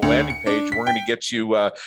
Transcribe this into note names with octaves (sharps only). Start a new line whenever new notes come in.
D2
C#7
D4
B6
G5